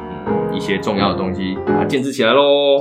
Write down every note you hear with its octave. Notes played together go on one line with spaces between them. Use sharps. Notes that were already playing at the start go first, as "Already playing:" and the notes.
Already playing: D2 F#3 A#3
C#2 C#3 E3 G#3 B3 G#4 A#4
F2 C#3 F3 G#3
G4
G#2 E3 G#3 B3 D4 F#4 G#4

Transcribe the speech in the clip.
嗯，一些重要的东西，把它建置起来喽。